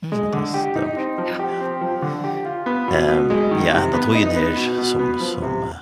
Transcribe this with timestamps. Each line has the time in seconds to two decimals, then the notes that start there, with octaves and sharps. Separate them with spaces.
0.12 G#3
0.33 D3
0.54 G4
0.76 D#4
0.97 C4
1.18 F3
1.39 G4
1.60 C4
1.81 F3
2.02 D3
2.24 G4
2.45 F4
2.66 B3
2.88 B2
3.08 B2
3.30 G#3
3.51 D#3
3.72 C3
3.94 B3
4.15 D#4
4.36 B3
4.57 B2
4.78 B2
4.99 B3
5.20 F3
5.42 C3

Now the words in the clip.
Fantastiskt dömer. Ja. ja. Ehm ja, han tog in här som som